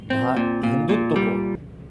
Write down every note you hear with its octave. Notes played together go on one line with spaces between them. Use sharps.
C4
A#2
A#2
A#2
G3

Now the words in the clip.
हिंदुत्व को